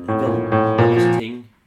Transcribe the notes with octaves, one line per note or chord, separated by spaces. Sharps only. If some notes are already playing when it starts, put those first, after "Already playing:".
Already playing: F2
A2
A#2
A2
A#2
F3